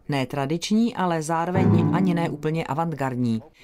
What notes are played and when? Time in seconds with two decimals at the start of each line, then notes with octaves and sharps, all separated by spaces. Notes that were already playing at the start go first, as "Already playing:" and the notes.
1.55 E2
1.64 A2
1.73 E3
1.81 D3